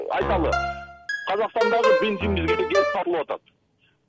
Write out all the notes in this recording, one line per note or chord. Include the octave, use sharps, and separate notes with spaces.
C#2
F5
G#6
A#4
C5
E2
A4
D5